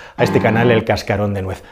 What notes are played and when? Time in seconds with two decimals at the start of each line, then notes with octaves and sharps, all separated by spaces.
0.18 G2 F3 G#5
0.55 F3